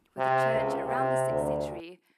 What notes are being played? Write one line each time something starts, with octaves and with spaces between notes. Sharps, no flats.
C3
C#2
C3
D2